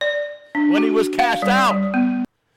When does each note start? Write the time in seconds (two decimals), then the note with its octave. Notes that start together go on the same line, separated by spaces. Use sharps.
0.01 D5
0.55 D4
0.78 F#4
1.19 F5
1.42 G3
1.71 G3
1.94 B3